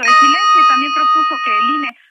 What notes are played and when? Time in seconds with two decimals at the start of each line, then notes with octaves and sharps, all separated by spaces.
0.03 D#6 A#6 D#7